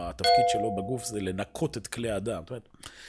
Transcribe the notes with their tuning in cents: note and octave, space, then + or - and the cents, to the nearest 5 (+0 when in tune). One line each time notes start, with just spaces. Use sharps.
B4 +0 F5 +0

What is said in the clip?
התפקיד שלו בגוף זה לנקות את כלי הדם. זאת אומרת,